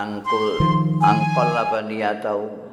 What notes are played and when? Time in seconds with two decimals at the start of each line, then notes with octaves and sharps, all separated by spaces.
0.24 C6
0.60 D#3 F3
1.01 G#5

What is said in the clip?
angkul angkol labaniyatau